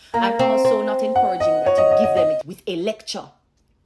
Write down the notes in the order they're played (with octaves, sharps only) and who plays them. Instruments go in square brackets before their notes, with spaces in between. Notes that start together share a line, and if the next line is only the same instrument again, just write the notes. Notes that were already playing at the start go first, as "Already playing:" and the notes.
[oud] A#3 [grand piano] A#5
[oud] C4
C4
[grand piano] F#5
D#5
C#5
D#5
D#5
D#5
D#5